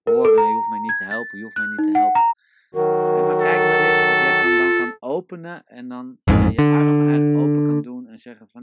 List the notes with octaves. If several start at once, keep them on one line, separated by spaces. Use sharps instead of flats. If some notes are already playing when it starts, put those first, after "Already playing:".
A#4
A4
A#5
G#6
A6
F#6
D#4
F#5
A#5
D#3 F#3 F#4 A#4
A4
F4
A1 F2 G#2
D3